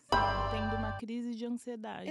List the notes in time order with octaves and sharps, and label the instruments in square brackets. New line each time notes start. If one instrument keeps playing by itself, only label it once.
[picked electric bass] G1 [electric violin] D5 [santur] G5 C6 E6 [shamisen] B5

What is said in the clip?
sim, tendo uma crise de ansiedade.